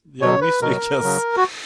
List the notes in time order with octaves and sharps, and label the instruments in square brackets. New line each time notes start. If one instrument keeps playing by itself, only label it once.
[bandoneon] B2 F#3 C#5
B4
B2 F#3 A#4
C#3 F#3
F#4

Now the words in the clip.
Jag misslyckas